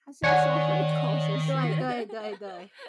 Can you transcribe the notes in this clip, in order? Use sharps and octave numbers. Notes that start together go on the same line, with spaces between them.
D#3 C#5 D5 F#5 G#5